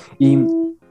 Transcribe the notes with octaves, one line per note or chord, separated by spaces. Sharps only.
E4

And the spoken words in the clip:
Y